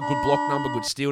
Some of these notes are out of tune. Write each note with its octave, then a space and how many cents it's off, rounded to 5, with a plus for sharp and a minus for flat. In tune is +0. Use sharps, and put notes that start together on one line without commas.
D4 +0 B5 -45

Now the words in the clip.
good block number, good steal